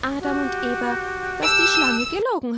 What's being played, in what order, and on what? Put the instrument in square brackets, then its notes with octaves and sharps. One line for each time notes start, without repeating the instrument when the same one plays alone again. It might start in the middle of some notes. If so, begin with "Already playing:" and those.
[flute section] F#4 G4
[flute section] G4 A5 F#6 [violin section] E6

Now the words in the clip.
Adam und Eva, dass die Schlange gelogen